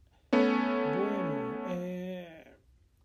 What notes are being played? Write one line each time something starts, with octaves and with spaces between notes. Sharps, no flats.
A3 B3 C#4